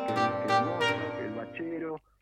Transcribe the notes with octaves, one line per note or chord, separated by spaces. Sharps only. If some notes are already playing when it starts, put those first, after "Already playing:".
Already playing: G3 A#3 C4
A#2
G2 G4
A#2 G4
A#2 A#4
G2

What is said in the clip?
Que el, que el mozo, que el bachero